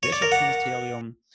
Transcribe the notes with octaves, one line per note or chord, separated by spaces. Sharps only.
C#5
D5
A#4
F#5